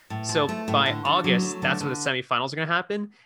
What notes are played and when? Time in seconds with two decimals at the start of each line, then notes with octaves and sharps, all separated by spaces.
0.10 A2
0.29 F3
0.49 A3
0.68 A2
0.86 D3
1.05 D3
1.24 F#3
1.42 A3
1.62 D3
1.80 D3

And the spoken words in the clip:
So by August, that's when the semifinals are going to happen.